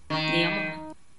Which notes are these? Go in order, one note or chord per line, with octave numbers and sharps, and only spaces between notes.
D#3